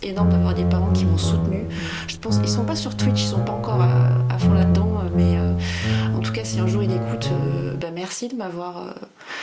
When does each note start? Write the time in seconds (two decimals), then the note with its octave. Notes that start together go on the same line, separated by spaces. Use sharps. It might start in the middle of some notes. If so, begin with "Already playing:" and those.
0.17 F2
0.52 F2
0.87 F#2
1.22 E2
2.28 G#2
2.99 G#2
3.35 A#2
3.70 B2
4.40 F2
5.11 F2
5.82 A2
6.52 A2
6.87 A#2
7.22 C#3